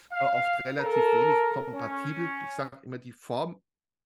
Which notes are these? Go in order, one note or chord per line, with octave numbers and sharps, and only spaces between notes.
F5
A4 A#4
C#4